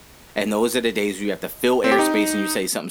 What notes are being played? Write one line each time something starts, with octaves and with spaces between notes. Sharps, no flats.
C4
G4
D#4